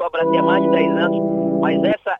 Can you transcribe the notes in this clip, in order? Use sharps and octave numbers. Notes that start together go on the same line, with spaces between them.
C#2 C#3 E3 G3 B4